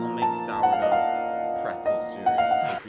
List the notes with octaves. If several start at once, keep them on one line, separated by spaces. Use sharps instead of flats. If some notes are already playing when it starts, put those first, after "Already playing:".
Already playing: A#2 F3 A#3 A#5
A5
F#5
F5
D#5
F5
D#5
F#5
F5
F#5